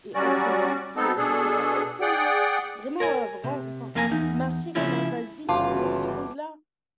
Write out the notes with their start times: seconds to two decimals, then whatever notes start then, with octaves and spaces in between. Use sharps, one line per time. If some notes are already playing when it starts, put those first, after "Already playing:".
0.14 F#3 G3 C#4 F#4 D5
0.96 B3 C4 D#4 A4
1.17 B2 D4 G#4 A4
2.01 G#4 D5 F#5 G5
3.00 A#4 C#5 G#5
3.44 C3
3.95 F2 A#3 F5 G#5 A#5
4.10 E2 D#4
4.75 C#3 F3 A3 C#4 E4 F4
5.49 G1 C#3 E3 F4 F#4 A5 D6